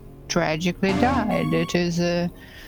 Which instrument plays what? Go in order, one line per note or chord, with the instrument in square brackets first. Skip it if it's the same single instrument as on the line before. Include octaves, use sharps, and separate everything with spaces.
[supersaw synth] E2 C3 D4 [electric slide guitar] B3 C#5 F5
[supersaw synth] C#6